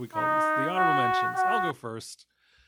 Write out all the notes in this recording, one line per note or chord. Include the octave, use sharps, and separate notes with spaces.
D#4
F#4
F#4